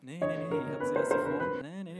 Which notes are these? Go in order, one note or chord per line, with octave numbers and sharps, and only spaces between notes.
D3 C#5 D#5
D3
D3 A#4
D3
B3 B4
D3 A#4 C5
D3 A#4 C5
D3 B4
C4 B4